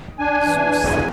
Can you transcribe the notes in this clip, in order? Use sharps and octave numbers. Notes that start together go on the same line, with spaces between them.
D4 G#5
E3
E2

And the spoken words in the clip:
Zeus,